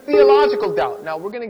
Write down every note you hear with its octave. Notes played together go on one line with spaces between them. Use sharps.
G#4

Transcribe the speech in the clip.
theological doubt. Now we're going